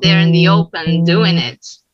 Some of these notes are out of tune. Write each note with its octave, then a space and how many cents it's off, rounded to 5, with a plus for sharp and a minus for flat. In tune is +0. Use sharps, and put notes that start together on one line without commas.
E3 +10
E3 +35